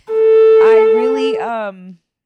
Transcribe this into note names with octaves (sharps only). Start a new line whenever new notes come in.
A4